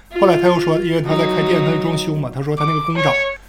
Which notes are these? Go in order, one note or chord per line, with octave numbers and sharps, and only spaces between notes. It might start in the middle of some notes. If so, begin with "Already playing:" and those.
F4
F#3 D#4
D6
C#5